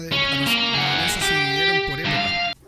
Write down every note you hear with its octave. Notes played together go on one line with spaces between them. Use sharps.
C#4
A#3
G#4 F#5
G4
G2
F5